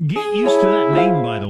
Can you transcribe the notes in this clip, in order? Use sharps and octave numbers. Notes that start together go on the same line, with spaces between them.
G#4
E4 C#5 A5
F4 C5 F5